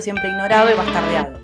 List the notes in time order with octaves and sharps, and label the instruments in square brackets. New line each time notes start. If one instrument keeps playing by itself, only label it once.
[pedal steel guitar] G5
[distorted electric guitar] G#3 A4
[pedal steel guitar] D4 E4